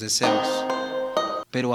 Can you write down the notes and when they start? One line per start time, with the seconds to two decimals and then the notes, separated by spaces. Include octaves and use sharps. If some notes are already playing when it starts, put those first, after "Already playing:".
0.23 D#3 C4 D#4 D#5
0.70 C5
1.17 D#5